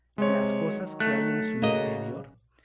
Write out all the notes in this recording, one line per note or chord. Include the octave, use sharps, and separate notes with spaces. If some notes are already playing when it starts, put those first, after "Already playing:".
C3 G#3 C#5
D#3 F#3
A3 F#6
C#3 A#3 F#4 D#5